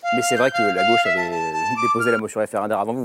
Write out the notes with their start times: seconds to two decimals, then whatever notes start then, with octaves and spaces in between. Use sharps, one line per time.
0.03 F5
0.20 F5
0.36 G6
0.53 F5
0.76 F5
1.05 E5
1.17 A5
1.31 A5
1.53 A5
1.77 D6
2.00 F6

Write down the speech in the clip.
Mais c'est vrai que la gauche avait déposé la motion référendaire avant vous.